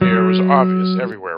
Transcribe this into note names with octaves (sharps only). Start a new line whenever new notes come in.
F#3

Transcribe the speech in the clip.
here was obvious everywhere,